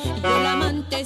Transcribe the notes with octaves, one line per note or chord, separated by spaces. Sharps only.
F#3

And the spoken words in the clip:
yo la amante